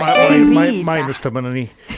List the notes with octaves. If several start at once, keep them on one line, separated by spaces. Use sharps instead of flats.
F#5
D5
A4
D4